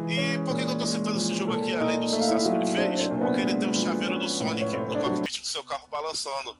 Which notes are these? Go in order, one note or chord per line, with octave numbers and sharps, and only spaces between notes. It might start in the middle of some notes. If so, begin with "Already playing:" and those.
Already playing: E3 G#3 G#4
C#4
A#2
G#3
F3
A#2 A4
A#2 D#4 D#5
A3 E5
F5
E4 E5
F#3
C4 D4 D5
C4 C5
A#2
B3 B4
G#3
F3
C#4
A2
C#5
A3 C4 C5
D4 D5
F#3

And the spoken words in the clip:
E por que, que eu tô citando esse jogo aqui, além do sucesso que ele fez? Porque ele tem o chaveiro do Sonic no cockpit do seu carro balançando.